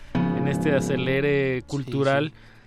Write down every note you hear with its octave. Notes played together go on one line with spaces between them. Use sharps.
G#1 C#3 F3 B3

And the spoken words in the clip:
en este acelere cultural,